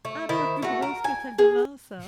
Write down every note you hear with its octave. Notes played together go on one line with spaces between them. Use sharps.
A3
D#3 E4 C5
A3 F#4
A#4
G#5
G#4